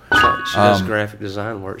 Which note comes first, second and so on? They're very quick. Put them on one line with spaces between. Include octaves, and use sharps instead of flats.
F#6 D#6 G#6 F7 C#6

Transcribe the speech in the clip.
That's right. She does Um, graphic design work.